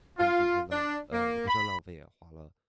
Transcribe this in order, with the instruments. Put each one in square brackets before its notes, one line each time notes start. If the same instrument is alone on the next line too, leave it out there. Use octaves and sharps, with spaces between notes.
[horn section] F4
D4
A#3
B5